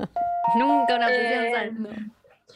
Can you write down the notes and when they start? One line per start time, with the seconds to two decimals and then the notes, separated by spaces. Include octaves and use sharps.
0.16 F5
0.44 A#5
0.69 F5
1.07 A6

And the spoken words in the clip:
Nunca una obsesión Eh, sana.